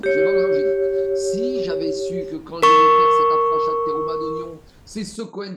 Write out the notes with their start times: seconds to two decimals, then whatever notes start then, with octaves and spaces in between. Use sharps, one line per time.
0.03 G4 C#5
2.63 A#4 C#6